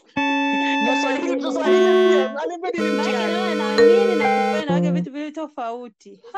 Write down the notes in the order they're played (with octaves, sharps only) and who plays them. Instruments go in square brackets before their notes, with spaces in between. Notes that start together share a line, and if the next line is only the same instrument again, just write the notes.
[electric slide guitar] C#4 [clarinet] A5
[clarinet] A3 [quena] F#4
[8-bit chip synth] G#3 A4 B4
[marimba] A#4
[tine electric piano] G5 C7
F3